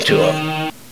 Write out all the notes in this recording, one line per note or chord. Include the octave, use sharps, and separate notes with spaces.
D#3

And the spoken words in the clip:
to him.